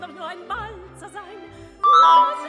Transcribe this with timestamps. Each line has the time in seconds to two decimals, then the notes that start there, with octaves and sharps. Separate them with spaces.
1.84 D6
1.93 E6
2.03 B5